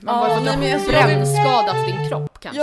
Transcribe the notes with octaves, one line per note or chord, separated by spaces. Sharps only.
D#3 A4
G4
C3
C#3
G#4
C3 A4
C3
D3
D3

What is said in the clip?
Man Ja, bara fått nej, ha men alltså, jag vill- brännskadat din kropp kanske.